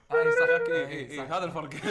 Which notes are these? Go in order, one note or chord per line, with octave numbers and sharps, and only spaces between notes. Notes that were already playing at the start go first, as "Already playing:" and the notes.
A#4
A#4
B4
B4
A#4
B4